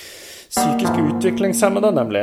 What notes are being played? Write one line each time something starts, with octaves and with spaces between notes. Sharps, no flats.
G3 A#3 D#4 F#5 D6
G#2 E3 F3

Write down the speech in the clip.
Psykisk utviklingshemmede, nemlig.